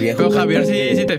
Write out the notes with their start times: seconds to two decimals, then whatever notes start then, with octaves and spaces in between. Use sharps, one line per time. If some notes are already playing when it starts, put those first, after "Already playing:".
Already playing: C4
0.19 G#3
0.56 C4
0.91 C4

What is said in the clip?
viejo Pero Javier, sí, que- si te